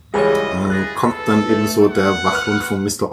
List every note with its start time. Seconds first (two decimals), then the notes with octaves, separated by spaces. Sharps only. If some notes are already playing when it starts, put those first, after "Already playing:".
0.14 C#2 E3 G3 G#4 C#5 D#5
0.70 G#4 F#6 A6 A#6
1.04 A4 B4
1.50 A3
1.89 F#5
2.32 B4 F6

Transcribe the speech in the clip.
äh, kommt dann eben so der Wachhund von Mr.